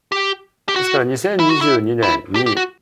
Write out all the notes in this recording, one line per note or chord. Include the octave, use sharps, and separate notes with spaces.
G4
G4
F#4
E4
F#4
E4
E4
G4
G4
F#4